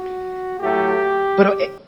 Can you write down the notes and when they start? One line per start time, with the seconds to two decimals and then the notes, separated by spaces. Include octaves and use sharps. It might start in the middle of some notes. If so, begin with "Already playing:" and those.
Already playing: F#4
0.60 A2 F#3 A3 G4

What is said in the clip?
Pero eh,